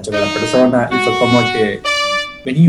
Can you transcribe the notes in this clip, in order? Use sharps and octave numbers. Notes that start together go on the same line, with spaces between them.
D#4
F#4
D5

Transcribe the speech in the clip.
llegó la persona y fue como que, vení,